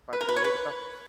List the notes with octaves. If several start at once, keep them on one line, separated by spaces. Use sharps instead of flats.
B4
A#4
B4
C#5
B4